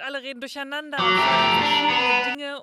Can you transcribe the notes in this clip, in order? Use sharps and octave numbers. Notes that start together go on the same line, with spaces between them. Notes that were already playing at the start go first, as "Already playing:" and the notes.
F#3 D6
A3 G4 A#5
D4
B3